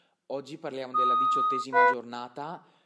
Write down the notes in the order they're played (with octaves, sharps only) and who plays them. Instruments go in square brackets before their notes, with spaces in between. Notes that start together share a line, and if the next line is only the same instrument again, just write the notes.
[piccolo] D#6
[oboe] B4 [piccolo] F5